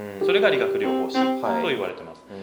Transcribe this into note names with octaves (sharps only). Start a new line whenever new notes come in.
G4
C4
C4
A#3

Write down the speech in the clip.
それが理学療法士と言われてます、